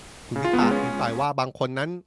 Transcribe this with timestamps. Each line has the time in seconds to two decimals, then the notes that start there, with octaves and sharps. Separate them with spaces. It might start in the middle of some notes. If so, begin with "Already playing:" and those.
0.36 C#3
0.44 F4
0.53 B3
0.62 G#3
0.71 C#4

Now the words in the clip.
คุณพิธาอธิบายว่าบางคนนั้น